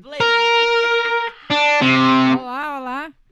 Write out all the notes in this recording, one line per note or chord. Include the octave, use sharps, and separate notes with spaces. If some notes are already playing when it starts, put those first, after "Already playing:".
A#4
D4
C3